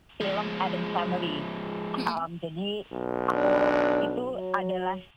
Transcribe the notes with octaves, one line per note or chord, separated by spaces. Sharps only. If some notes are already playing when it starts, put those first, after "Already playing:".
F3 G#3
B1
D4
F#3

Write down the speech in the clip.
film Adams Family. Um, jadi aku itu adalah